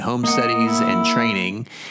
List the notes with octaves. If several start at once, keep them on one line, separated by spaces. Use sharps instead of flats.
A#3 D#5 F#5
E4